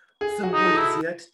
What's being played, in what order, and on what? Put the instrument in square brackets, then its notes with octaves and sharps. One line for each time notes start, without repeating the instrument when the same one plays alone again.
[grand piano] G#4
F#4
[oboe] D#4
[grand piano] A4
[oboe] E4